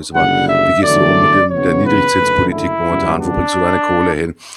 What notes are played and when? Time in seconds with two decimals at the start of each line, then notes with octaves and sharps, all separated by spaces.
0.15 F#1 F#2 D3 G3 F#5
0.49 E5
0.82 E2 D3 F#3 A3 D5
1.51 F#1 F#2 C#3 E3 B3 C#5
1.85 B4
2.19 F#1 F#2 D3 A3
2.53 E4
2.87 F#2 C#3 G3 B3
3.21 D4